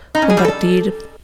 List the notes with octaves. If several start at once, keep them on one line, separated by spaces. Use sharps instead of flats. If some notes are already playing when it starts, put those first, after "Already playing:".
D#4
C#4
G#4
G3
A4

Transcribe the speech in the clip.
compartir